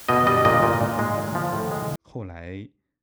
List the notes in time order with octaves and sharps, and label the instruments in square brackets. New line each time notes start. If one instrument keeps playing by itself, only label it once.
[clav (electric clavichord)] B2 D#5
G3 D#5
A#2 D#5
A#2
A#2
G#3
A#2
F3
A2
G#3